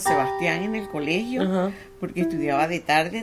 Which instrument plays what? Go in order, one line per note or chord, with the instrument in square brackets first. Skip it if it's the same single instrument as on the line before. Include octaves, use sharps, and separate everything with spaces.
[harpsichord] G4 A#5 B5
[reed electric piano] E4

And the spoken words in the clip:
Sebastián en el colegio porque estudiaba de tarde